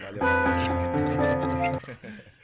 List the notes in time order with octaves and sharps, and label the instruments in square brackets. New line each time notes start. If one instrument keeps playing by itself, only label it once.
[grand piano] F2 [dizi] B4
[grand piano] F2
F2
D3
[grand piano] F2 [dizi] D5
[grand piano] F2
[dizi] F5